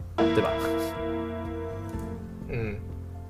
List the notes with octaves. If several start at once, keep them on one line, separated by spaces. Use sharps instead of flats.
E3 A#3 E4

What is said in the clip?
对吧？嗯，